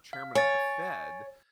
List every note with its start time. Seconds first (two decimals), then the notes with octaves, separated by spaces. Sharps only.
0.13 F5
0.35 C#5 G#5 A6